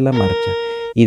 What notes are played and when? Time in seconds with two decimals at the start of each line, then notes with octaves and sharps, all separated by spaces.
0.12 A#4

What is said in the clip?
la marcha y